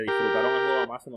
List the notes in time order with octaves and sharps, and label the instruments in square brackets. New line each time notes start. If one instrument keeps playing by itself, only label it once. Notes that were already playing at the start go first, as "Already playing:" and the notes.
[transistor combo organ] G4 A#4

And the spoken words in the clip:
disfrutaron el juego a máximo.